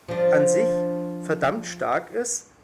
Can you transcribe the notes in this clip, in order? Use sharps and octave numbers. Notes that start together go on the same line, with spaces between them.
F3 D4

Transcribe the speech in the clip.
an sich verdammt stark ist.